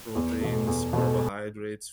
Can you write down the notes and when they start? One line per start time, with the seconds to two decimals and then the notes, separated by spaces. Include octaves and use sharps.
0.15 E2
0.41 B2 A3
0.67 E2
0.93 B2 A3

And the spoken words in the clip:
proteins carbohydrates